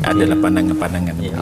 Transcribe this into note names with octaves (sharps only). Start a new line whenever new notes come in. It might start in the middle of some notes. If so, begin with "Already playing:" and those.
D#4